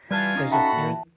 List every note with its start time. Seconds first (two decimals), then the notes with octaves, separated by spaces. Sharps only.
0.11 E3 G3 F4 B4 G#5 A5
0.35 C#4 D#4 F5
0.51 F#4 A4 E5 G5 A5 B5
0.72 A#2